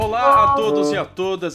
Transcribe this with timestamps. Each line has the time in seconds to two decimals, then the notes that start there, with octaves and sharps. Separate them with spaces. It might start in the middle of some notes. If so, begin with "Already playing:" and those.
0.21 C#4
0.64 D3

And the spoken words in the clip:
Olá a todos e a todas.